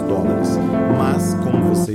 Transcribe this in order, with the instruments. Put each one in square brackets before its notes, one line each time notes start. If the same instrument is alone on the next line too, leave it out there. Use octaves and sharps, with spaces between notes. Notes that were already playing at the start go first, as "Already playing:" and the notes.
Already playing: [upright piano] A2 F3 A3 C4 D4
G3
A2 F3 A3
C4
C4
A3
G2 F3
G2 F3